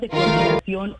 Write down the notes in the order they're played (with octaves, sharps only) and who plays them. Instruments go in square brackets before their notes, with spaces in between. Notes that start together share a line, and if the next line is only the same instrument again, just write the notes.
[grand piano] D#3 [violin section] F4 A#4 F5
[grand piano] A3
G3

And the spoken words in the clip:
de coordinación,